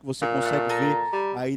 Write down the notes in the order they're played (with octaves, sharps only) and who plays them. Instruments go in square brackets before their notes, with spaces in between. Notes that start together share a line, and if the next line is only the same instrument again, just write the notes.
[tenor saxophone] A#2
[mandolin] A3 F#6
A4 G#5 A#5
[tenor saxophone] G3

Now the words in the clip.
que você consegue ver aí